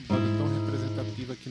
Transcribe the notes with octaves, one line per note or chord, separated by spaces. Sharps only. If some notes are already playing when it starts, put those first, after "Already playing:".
G#2 E4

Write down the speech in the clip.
banda tão representativa aqui